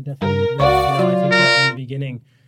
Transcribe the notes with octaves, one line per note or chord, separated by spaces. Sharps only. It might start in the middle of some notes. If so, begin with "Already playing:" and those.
G2 A#4
C#2 F#4 D5 F5 C#6
F#3 F4 D5
A#4